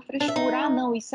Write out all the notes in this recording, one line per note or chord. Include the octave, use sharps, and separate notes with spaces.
D4
E5
D#4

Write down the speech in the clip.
frescura, ah, não, isso